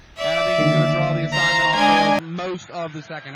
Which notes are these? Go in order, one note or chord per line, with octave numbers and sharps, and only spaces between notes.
D5 E5
D3 D#3 A#3
C5 F5 A#5
G#3 D4 D5 D#5 G#5